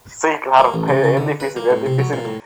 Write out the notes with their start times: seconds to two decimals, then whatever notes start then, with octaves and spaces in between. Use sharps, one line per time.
0.60 A#3
0.74 A1
0.88 C#3
1.04 C#3
1.17 D3
1.40 B4
1.56 A#3
1.71 A2
1.86 C3
1.99 F#3
2.13 A#2
2.25 A2